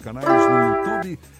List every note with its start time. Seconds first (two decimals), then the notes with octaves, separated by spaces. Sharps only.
0.23 D5
0.26 E4
0.29 G4